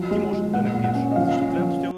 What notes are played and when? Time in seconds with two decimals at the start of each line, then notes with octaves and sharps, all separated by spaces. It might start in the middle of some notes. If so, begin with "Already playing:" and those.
Already playing: F3 F#3 F#5
0.11 G#3
0.32 G#3
0.53 A#2 F#5
0.74 A#2
0.84 F#5
0.95 C#4
1.11 D#5
1.16 F3 F5
1.38 C#4
1.58 F3